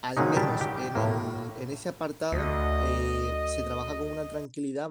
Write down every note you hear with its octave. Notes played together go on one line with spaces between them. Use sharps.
D#3 F#3 G#3 A#3 C#4 D#4
G3 G4 A5
G4
A2 A#3
D2 D#5